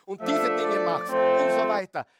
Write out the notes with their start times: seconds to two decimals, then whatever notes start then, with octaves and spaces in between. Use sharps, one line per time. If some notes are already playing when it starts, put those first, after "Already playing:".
0.21 F3 A3 D4 E5
0.64 D5
1.08 F3 A3 C4